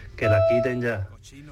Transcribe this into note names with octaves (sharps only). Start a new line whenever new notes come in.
E5